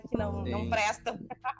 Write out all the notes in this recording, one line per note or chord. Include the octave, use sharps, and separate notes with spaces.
F2 A#3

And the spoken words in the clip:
Que não, não Sim. prestam.